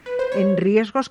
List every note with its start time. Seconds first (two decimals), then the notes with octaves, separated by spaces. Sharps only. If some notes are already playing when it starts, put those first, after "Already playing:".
0.06 B4
0.19 C5
0.32 C#5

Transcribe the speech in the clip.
en riesgos